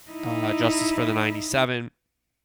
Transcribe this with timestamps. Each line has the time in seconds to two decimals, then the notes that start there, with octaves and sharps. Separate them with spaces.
0.11 D#4 E4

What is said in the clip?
Uh, Justice for the 97.